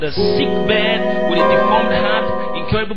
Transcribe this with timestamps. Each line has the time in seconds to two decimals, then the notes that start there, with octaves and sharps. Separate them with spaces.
0.17 F#3 G#3 B3 G4 G#4 D#5
1.38 G3 C5 D6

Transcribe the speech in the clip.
the sick bed with a deformed heart, incurable